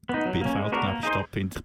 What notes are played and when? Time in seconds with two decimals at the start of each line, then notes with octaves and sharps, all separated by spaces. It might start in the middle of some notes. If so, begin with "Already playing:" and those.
0.09 B3 D#4
0.26 F#3
0.41 A#3 C#4
0.57 G#3
0.72 B3 D4 F#4 A#4
0.88 A#3
1.03 D#4 G#4 C5